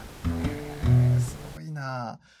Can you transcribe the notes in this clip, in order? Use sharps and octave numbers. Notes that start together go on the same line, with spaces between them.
E2
D3 D4
E2 B2
D3